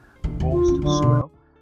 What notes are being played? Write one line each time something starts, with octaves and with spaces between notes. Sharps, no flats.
D3 E3
D#2
F4
F3 C#4
D3 F#3 D#4
B2